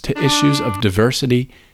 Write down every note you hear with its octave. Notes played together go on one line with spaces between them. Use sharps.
D4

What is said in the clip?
to issues of diversity,